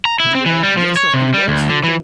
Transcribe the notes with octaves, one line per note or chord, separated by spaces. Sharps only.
A#5
E4
C4
E3
G3
F3
C#5
C3
G3
D2
D3
E3